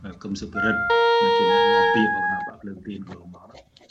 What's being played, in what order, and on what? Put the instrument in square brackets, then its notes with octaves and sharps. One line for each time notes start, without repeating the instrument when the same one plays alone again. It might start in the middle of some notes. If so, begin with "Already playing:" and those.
[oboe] F5
[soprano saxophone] A#4
[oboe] G#5